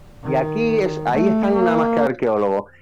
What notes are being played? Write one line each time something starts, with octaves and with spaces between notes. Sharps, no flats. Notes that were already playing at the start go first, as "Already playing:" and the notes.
D#3
A3
A#3